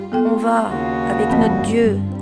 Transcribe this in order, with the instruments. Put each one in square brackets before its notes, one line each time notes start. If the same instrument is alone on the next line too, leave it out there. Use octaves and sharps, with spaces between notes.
[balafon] B3 A4 G5
[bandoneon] D#2 C#3 F#4
[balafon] D#5 A5 B5